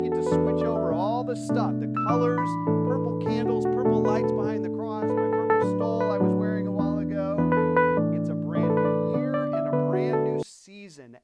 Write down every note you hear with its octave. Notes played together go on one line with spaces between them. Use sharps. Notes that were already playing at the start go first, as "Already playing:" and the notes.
Already playing: E2 E3 B3 D4 F#4 A4
A4
B4
E2 E3 B3 D4 A4
D5
D5
E5
B2 A3 D4
B2 A3 D4
E6
A2 E3 D4 D6
B5
A2 E3 D4 A4
B4
E2 B2 A3 D4 A4
F#4
F#4
E2 B2 A3 D4 A4
B4
A4
A2 A3 D4
A2 A3 D4 A4
B4
A4
A4
A4
A2 F#3 D4 B4
D5
B4
A2 F#3 D4
E2 E3 B3 D4
E2 E3 B3 D4 B4
B4
A4
B4
A2 E3 A3 D4 D5
A2 E3 A3 D4 D5
B4
A4
B4
D5
D3 B3 D4 D5
D5
E5
D3 B3 D4 B4
F#4
A4